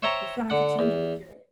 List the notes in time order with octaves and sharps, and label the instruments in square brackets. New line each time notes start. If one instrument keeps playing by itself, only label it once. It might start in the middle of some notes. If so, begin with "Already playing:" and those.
[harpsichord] C5 C#5 E5 G5 A#5 C#6
D3 F#5
E2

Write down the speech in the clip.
de faire un featuring avec, euh,